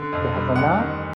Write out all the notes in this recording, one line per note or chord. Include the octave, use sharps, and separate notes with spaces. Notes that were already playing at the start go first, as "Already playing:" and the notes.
Already playing: D3
F2
G3
D2 F#5
D#3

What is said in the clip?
בהבנה,